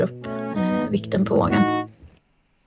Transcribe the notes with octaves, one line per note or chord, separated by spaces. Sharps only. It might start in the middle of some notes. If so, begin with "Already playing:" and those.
Already playing: B2
A3 C#4
B3 D#4
A2 E3
D#4 F#4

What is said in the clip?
upp eh, vikten på vågen.